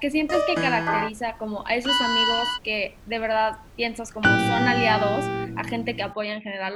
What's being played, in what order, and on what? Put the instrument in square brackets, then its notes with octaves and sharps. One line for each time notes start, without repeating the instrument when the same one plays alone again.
[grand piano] D5 D#5
E3
[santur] G#3 D4 G4
[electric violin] B5 F#6
[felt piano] A1 [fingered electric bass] A#2 F#3 A#3 [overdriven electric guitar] G4 [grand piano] F#6